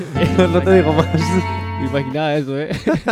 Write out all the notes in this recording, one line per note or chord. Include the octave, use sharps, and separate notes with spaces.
F#2 C3 C4 A4 F5
A3 F5 G#6
A3 A#5 C#7